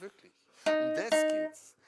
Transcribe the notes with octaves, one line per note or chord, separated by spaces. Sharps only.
D#4
D#4